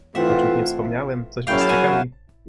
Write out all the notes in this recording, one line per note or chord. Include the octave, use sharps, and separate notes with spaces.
E3 A3 C4 F4 E5 F#5
C#3 F#3 A#3 C#4 E4 F5 G5
A5
F#5 G#5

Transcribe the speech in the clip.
O czymś nie wspomniałem? Coś was ciekawi?